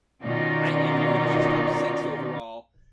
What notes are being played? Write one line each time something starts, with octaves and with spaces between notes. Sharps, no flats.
B2 D#3 C#4 D#4 F4 D5